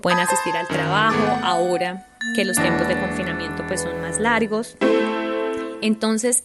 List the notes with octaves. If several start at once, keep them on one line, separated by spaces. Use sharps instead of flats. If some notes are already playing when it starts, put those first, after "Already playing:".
A5 B5 D#6 G6 G#6
C5 A5 C6
F#2 D#3
G#1 A3 B3 G#4 D6 A6
F#5
A#3 A6
E1 E3 D4 A#6
B4
A3 C4 E4